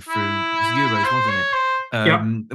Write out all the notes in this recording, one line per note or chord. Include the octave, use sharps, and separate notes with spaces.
E4
C5
C#5
C5